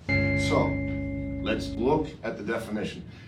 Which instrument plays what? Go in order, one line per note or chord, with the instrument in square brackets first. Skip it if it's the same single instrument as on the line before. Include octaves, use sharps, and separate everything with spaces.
[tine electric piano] G1 C#2 C#4 C7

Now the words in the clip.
So, let's look at the definition.